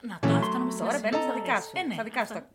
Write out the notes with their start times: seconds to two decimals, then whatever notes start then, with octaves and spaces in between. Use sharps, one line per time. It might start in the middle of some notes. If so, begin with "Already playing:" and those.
0.23 A#2 E3 F#3 A3 C#4
0.43 C6
1.12 A4 D#5 A#5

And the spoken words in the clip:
Να, τώρα φτάνουμε στην Τώρα ασυλία μπαίνουμε που στα μου δικά αρέσει. σου. Ε, ναι, Στα δικά σου αυτά.